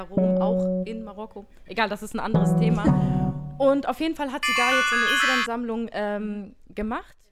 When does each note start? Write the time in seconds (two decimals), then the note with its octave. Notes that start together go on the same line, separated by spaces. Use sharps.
0.17 F#3
2.34 E3 F#3
2.86 C2 D3 F#3 B3
4.43 D6 A6 C7 D7 D#7 F#7
4.56 C#6 C7 E7
4.70 D6 F#6 F#7
4.92 D#6 F#6 G#6
5.07 F#6 D#7 F#7 G7
5.20 E6 G6 A6 B6 D#7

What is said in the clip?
Rom auch in Marokko. Egal, das ist ein anderes Thema. Und auf jeden Fall hat sie da jetzt so eine Eselen-Sammlung ähm, gemacht.